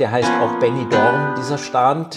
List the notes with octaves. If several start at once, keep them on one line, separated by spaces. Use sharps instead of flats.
F3 A#3 B3 C#4
B3 D4 G4 B4